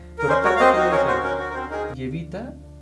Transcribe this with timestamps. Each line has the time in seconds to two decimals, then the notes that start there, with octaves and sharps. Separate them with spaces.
0.18 A#4
0.28 C#4 C5
0.44 F#4 A#4 C#5
0.56 F5
0.59 C4 C5 D#5
0.75 D#4 F#4
0.91 C#4 A#4 C#5
1.08 F#4 C5
1.23 C#4 A#4
1.39 F#4
1.50 A#4
1.54 C4 C5
1.70 D#4 G#4 A#4